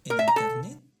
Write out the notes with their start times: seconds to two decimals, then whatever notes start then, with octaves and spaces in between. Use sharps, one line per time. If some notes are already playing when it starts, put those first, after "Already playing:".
0.10 A#4
0.19 E5
0.28 A#5
0.36 A4